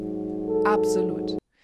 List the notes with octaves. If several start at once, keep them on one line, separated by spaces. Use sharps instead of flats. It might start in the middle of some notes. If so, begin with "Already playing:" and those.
Already playing: G#2 F#3
A4